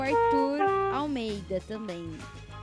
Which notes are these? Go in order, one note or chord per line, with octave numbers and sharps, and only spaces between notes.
A#4
G4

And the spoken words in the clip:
Arthur Almeida também.